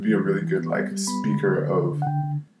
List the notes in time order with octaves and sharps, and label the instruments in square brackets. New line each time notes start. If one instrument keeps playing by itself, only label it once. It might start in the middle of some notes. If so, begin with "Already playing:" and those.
Already playing: [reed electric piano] G3
E3
E3
E3
B3
G3
G3
B3 B5
D3
D3
D3
D3
D3
F#5
D3 G5
D3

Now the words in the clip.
be a really good like speaker of